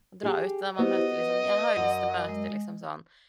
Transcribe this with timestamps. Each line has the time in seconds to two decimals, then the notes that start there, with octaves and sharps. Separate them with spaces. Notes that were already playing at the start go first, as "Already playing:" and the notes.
0.23 G4 G#4
0.79 B3 E4 F#4 G4 C5 D#5
1.15 B4
1.77 F#2 F#5
2.29 G#3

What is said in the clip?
å dra ut der man møter liksom Jeg har jo lyst til å møte liksom sånn